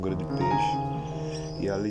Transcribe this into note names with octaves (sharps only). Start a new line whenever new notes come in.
D#2
C#3
A#5
D#2 G#5
C#3
D#2
D#3